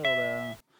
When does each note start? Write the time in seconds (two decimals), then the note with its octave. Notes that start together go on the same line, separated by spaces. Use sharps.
0.05 E5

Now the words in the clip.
Og det